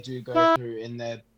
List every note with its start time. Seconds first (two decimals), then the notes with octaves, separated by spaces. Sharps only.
0.34 E4